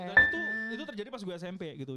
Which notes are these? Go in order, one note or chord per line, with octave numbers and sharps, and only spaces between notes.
A6